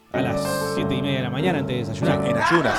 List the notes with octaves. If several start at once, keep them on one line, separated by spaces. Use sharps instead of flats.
G1 F#2 F#3 A3 D#5
D5
C5
A4
G1 F#2 F#3 A3
G1 F#2 F#3 A3 A#4
G1 F#2 F#3 A3 D5
D5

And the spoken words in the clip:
a las 7 y media de la mañana antes de desayunar. Sí, en ayunas,